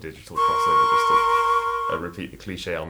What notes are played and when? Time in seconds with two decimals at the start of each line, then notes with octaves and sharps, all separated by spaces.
0.35 A#4 C6 C#6